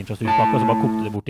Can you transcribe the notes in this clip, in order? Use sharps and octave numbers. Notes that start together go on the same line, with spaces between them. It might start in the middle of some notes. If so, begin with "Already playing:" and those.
A2 A5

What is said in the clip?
infrastrukturpakke, og så bare kokte det bort